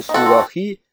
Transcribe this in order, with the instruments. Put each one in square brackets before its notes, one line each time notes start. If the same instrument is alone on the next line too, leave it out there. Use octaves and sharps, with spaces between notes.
[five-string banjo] D#4
F#4 A4
C4